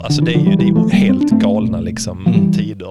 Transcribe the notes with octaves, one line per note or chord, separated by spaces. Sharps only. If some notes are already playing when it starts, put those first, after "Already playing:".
Already playing: E2
D3
E3
D3 F3
E3 G3
C2 A#2 E3 G3
F3 A3
G3 A#3
C4
D4
A3 C4
C2 A#2
F3
E3 G3